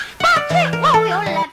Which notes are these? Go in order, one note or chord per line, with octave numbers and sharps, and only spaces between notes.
F#5
D5
E3
A#4
A4
G3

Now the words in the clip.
八天我有人